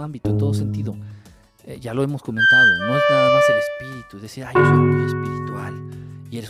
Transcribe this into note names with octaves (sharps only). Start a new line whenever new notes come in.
G#2
G6
D5
G#2 D3 B3 F#4